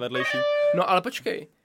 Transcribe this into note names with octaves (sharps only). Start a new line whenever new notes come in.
C#5
D#5
G5
D5